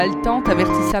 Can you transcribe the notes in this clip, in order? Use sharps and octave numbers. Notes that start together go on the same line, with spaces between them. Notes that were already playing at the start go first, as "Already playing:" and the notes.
Already playing: D#2 D3 G#3 C6
G#2 F3 G#3 D#4 D6
D6
C6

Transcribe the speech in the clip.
haletante averti sa